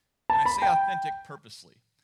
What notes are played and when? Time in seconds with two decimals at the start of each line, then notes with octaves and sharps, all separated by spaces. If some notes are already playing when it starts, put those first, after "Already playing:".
0.30 A5
0.46 B5
0.62 G5